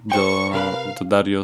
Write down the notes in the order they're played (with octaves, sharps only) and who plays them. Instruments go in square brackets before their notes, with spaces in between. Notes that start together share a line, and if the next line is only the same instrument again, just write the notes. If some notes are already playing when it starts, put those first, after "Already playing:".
[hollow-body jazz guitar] A4 C5 G5 [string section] C#6
[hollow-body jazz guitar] C3 A#4 B4 [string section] F5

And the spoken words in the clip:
do, do Dario